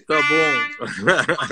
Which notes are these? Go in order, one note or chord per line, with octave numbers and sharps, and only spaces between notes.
D4